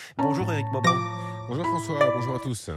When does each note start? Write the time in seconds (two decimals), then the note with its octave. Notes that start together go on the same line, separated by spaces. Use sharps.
0.19 C#4 C#5 A5 A#5
0.41 A2
0.84 F3 D6 A#6
1.63 E4 B5
2.01 D5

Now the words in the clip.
Bonjour Eric Mauban. Bonjour François, bonjour à tous.